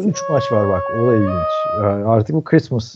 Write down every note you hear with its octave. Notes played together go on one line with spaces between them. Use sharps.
C#5
C#5
D#5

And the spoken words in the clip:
3 maç var bak. O da ilginç. Yani artık bu Christmas.